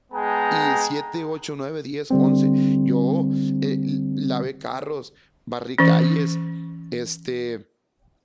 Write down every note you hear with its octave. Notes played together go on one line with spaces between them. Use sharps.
G#3 B3 G5 A5 A#5
D3 G3 C4
E3 C#4